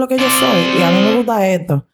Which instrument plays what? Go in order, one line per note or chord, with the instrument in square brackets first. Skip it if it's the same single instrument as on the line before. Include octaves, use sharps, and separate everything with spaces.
[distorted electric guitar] C4 D5